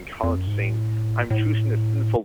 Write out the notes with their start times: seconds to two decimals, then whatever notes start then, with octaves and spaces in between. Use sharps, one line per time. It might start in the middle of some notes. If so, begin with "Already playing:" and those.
0.23 F2
0.36 F#2
0.47 G#2
0.59 A2
1.30 A2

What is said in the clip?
in college saying, "I'm choosing a sinful